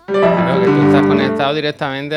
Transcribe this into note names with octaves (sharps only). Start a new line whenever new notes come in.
G3
D5
F2 E4 E5
F2
G3
D3
G2
G2
A3